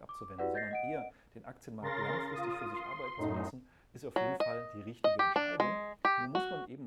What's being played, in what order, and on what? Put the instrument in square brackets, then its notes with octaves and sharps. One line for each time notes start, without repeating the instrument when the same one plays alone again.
[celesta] D6
E4 F#4 G4 B4 D5 F#5
D#5 G6 A6 A#6 C7
D#5 F#5 D7
[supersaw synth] C#3 A#4 C6 A6 A#6
F4 D#6
C6
F#2 A2 D#4
[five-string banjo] F#3
D#5
D#5
G4
D4
G#3
G4
F#4